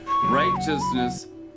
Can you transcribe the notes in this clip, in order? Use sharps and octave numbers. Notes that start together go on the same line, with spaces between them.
C#6
D#2 C#3 F#3
F#5
G#5
B5
F#5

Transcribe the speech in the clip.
Righteousness